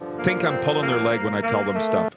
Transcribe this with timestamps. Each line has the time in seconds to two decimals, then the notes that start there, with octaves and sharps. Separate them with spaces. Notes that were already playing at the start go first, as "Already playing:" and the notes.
Already playing: G2 D3 F3
0.18 A#3
0.49 C4
0.80 A#3
1.11 A#3
1.43 A#3
1.74 A3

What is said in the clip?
think I'm pulling their leg when I tell them stuff.